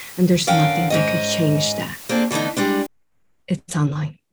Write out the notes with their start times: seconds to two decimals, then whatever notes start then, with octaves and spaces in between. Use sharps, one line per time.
0.47 D3 C#4 A#4 F5 G5
0.90 G#2 C#4 D#5
2.09 A#3 C4 D4 F4 G#4 A4
2.31 D3 E3 A3 B3 D#4
2.57 G3 G#3 D4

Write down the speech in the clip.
and there's nothing that can change that. It's online.